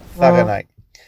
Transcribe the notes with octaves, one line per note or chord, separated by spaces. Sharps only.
F3